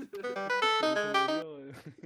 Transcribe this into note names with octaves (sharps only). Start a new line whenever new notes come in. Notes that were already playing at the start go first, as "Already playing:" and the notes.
B3
G3
B4
A4
D#4
G#3
G4
D#4